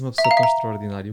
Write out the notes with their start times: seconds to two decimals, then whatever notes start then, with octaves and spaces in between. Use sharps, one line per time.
0.18 E5
0.24 A#5
0.31 F5
0.37 E5
0.43 A#5